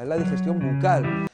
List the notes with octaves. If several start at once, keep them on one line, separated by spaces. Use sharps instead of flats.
F#3
C#3
E3 G3